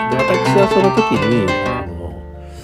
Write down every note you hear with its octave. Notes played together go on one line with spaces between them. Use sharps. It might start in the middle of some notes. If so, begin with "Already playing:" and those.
Already playing: A3
B2
C5
B2
A4
C3 B4
A4
A3
A4
C3 G4
A3 A4
D3 C5
B4
D3
G3 C5
B2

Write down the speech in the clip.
で私はその時にあの